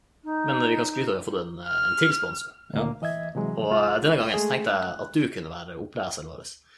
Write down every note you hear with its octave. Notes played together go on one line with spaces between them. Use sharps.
D#4
F6
D2 A#2 A#3
E3 D#5 E5 G#6
C3 E3 F#3 G#3
C2 G#3 F4
G#3 A3 G#4
F#6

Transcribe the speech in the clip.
men vi kan skryte av at vi har fått en, en til sponsor. Ja. Og eh, denne gangen så tenkte jeg at du kunne være oppleseren vår.